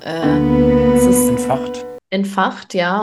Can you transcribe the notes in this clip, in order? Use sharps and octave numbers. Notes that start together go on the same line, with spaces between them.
D2 D3 A#3 B3 B4